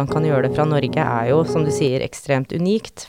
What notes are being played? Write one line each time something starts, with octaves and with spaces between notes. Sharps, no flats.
B2 F#3 G#4
G#4
B2 F#3
B2 F#3
B2 F#3 A4
G#4
B2 F#3 G#4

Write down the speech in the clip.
han kan gjøre det fra Norge er jo, som du sier, ekstremt unikt.